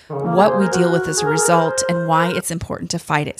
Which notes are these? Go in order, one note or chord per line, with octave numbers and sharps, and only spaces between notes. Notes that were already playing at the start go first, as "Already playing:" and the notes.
D#3
C#3
A#3
G#4
C5
A#4
F#4
G#4
A#4
G#4
A#4
C5
C5
A#4